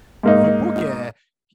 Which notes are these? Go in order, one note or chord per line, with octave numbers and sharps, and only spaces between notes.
G#2 A#3 D#4